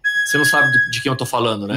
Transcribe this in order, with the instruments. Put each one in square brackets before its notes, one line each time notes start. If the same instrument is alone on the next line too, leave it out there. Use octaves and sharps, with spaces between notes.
[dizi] G#6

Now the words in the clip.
Você não sabe de quem eu tô falando, né?